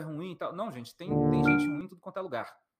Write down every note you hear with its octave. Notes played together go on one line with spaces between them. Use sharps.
D#2 A#2 D3
D4 F6 D7